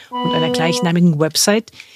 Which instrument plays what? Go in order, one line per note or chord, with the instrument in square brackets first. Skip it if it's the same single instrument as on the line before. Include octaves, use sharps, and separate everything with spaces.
[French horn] B3 [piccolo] B5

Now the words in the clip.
und einer gleichnamigen Website,